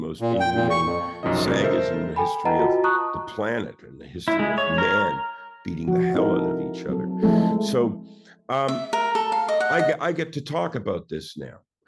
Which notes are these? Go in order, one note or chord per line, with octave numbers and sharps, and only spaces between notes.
A#2
G5
A#2
C#6
F2
B1 F#2 C3 D#3 F3 D#5
F#2 A#2 C#3 A#4 D#5
A4 A#4 C5 E5
A4 G5 G#5 B5
B4 D#5 F#5 G5 A5 A#5
F4 F#4 D#5
A5 A#5 C#6 D#6 F#6
E4
G#3
C#5
A#4
F3 F#4
C4 D#4 E4 A4 A#4
F#3 C4 A4
F3 G#3 A3 C4 E4 A4
E5
A#4
A4
F5
D#5
F#5
D#5